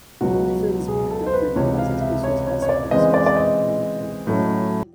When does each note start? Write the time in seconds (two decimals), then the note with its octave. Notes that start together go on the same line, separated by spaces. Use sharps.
0.21 C#2 B2 F#3 F#4
0.88 G#4
1.11 A4
1.26 C5
1.33 B4
1.56 C#2 C3 E3 C#5
1.79 F5
2.01 E5
2.24 C#5
2.46 C#5
2.62 C#5
2.69 D5
2.91 C#3 E3 G#3 C4 D#5
3.14 D5
3.26 D5
3.36 D#5
4.27 A2 F#3 A3 C#4